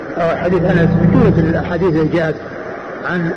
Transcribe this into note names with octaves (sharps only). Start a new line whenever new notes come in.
A#1 F2 D#3 E3 F#3 G3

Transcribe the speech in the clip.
حديث أنس من جملة الأحاديث التي جاءت عن